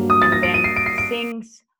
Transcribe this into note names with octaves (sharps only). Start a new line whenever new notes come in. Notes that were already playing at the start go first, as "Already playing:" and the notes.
Already playing: G2 F#3 A#3
D#6
A6
A#6
D7
D#7
C7
D7
C7
D7